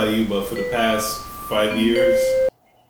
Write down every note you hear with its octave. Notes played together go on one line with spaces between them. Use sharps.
B4
D6
B3
C5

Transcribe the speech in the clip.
about you, but for the past five years,